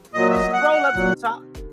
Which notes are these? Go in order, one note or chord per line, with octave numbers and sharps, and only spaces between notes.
A#2 F#3 D#5
E5
D#5
F#5
F#5
A#2 F#3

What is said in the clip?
scroll up to the top.